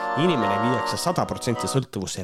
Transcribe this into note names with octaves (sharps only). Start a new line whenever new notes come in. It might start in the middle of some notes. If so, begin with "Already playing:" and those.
Already playing: F#3 A#3 D4 F4 A5
A#5
F#3 B3 D#4
B5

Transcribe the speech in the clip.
inimene viiakse sada protsenti sõltuvusse